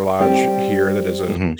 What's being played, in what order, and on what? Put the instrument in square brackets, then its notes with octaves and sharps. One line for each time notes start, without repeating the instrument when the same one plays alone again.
[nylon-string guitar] G3 C4 G4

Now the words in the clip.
lodge here that is a Mhm.